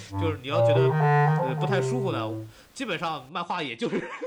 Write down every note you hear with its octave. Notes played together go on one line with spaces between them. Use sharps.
G2
A#2
C3
D#3
D3
D#3
F3
D#3
D3
C3
A2